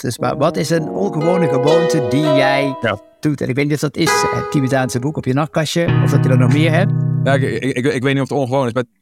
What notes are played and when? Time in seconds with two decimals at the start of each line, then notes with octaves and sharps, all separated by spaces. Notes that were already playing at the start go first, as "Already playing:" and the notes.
0.19 D#3
0.75 F#2 A#2
1.21 G#4 B4
1.67 F#4 B4 D#5
2.23 D#4 E5 B5
4.06 G#4 B4
5.88 B2 D#3